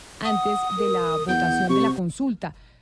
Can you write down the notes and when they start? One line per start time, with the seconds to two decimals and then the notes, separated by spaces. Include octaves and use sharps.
0.25 F#5 D#6
0.77 A#4
1.28 E2 F#5 G6
1.69 C3 G4 C#6